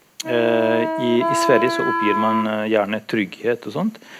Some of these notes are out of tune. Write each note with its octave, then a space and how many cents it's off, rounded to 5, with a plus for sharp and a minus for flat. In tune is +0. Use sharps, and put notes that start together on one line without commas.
E4 -45
E4 +30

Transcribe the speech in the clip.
Eh, I, I, Sverige så oppgir man eh, gjerne trygghet og sånt.